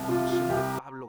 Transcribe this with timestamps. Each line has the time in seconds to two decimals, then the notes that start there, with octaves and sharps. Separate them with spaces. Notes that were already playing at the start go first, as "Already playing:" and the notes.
Already playing: C2
0.08 C3 F4
0.29 F4
0.49 C2 G4